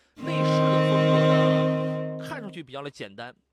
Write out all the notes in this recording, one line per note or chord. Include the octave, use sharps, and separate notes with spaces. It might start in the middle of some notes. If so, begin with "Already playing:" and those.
D#3 C4